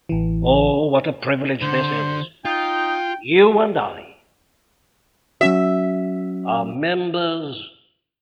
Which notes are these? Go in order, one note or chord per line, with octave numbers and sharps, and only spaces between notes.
A1 E3
D3 C5
D#4 F4 G5
F#3 C#4 F#4 E5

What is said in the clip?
Oh, what a privilege this is. You and I are members